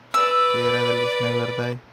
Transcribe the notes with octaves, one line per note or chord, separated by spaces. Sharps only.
B4 D5 E6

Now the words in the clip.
que era de los Never Die.